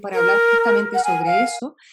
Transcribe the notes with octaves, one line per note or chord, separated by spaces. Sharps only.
A#4
F#5
G#5
F5